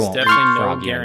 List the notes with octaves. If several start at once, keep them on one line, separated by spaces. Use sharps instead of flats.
C6 C#6 F6 G6 A6